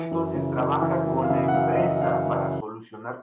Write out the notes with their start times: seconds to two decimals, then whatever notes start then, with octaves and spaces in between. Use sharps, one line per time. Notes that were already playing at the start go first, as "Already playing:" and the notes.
Already playing: E3
0.11 F#2
0.35 C#3
0.58 F#2
0.82 E3
1.06 F#2
1.23 F5
1.30 C#3 E5
1.48 F#5
1.54 F#2 F5
1.72 D#5
1.77 E3 E5
2.02 F#2 F5
2.26 C#3